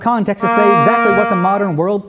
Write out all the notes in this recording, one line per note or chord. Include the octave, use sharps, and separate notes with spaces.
A#3